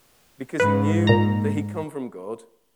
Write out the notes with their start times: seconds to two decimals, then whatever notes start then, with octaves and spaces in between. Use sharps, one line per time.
0.60 G#2 B4
1.07 A#2 A#5